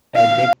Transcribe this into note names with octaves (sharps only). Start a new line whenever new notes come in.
F5